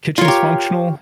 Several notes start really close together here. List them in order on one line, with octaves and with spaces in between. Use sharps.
F4 C#5 A#4 G4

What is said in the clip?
kitchen's functional.